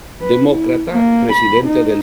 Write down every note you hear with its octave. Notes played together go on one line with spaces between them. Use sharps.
B4
E4
A#3
B5
D#4